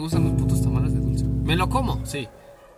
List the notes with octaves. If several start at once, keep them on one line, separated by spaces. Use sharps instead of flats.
B1 A2 C3 E3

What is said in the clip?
gustan los putos tamales de dulce, güey. Me lo como, sí.